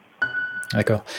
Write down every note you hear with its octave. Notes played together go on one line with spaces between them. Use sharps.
F#6